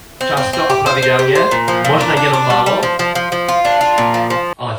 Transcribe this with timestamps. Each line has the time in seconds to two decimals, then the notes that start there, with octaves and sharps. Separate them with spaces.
0.21 C4
0.37 C4
0.53 C4
0.70 G4
0.86 C5
1.02 C4
1.19 G4
1.35 C5
1.51 A#2
1.68 F3
1.85 A#2
2.01 D4
2.17 D4
2.33 D4
2.50 G3
2.66 G3
2.83 F3
2.99 F3
3.15 F3
3.32 F3
3.48 F4
3.65 D4
3.81 F4
3.98 A#2
4.14 F3
4.30 F3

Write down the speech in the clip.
často a pravidelně, možná jenom málo, ale